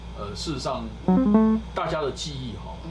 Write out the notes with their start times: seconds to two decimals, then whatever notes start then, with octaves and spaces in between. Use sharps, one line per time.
1.08 F#3
1.17 C4
1.26 G#3
1.34 A3